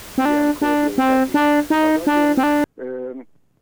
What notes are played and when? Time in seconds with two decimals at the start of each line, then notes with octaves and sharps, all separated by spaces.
0.18 C4
0.25 D4
0.62 D4
0.98 C4
1.34 D4
1.70 D#4
2.07 D4
2.37 C4
2.43 D4